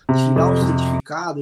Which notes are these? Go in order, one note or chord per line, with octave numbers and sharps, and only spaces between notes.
C3
F2
F2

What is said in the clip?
tirar o certificado,